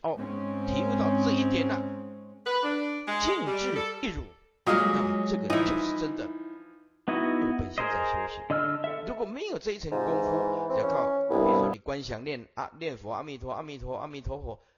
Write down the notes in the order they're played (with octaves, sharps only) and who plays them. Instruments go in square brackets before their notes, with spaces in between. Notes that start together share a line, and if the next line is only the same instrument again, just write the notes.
[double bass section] G#2 G#3 C4 C#4
[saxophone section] B4
D4
G#3
G#3
G3
A4
[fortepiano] A#2 D#5 F5 [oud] F#3 G#3
[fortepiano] E3 F3 [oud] D#4 E4
[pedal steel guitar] B3 D#4 E4 F#4 D#5
G#4 A#4 C5 D#5
D3 D#5 E6 F6
A4 E5
[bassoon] G#2 [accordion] C3 F3
[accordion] E3
[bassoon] C4
C#4
[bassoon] C2 [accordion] G2 B3 E4